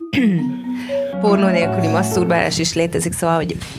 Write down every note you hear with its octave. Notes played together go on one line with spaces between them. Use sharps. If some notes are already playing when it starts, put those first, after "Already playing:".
Already playing: E4
F#3
B3
B3
C#5
F#3 C#4
E4
A3
C#4
A2 F#4
A3
F#2 A4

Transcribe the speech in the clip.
pornó nélküli masturbálás is létezik, szóval, hogy